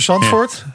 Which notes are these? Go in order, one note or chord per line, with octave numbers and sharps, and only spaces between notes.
A#5
C6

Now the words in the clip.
Zandvoort.